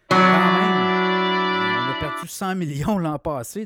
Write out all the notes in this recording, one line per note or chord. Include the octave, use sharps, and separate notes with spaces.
F#3 D4 E4 D5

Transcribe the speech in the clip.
Quand même, on a perdu 100 millions l'an passé.